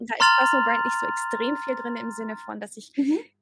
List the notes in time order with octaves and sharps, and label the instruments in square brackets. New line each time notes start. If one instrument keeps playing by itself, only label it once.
[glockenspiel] A#5 C6 F6 A6 F7 F#7